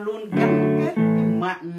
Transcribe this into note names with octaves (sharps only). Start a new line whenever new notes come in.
F#2 D3 F#3 A3
A2 E3 A3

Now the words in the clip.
luôn gắn kết cái mạng